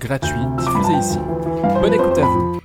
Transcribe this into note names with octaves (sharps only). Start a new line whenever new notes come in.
D2 G6
C3
F3 E6
D6
G2 B5
A5
F3 G5
D2
E3
E3
G2 F5
C5
F3
B4
F2 C5
C5
F2
B5
F3